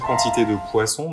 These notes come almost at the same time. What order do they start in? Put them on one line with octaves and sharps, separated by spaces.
C6 A5 E5 A#5 F5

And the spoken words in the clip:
quantités de poissons.